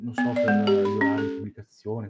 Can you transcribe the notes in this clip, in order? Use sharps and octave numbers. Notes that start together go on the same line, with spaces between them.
B3
D5
G#3
G4
B5
C#4
A4